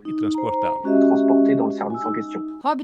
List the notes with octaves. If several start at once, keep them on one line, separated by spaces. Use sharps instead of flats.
D#4
C5 A#5
G#3 C#4 F#4 G4 D#5 E5
G#5 E6
D#4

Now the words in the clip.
e transportá-lo. Rob